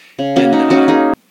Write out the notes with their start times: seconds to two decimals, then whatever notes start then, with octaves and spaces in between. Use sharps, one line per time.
0.19 C#3
0.36 A#3 C#4 F#4
0.53 C#3 D#4
0.70 A#3 C#4 F#4
0.88 A#3 D#4 G#4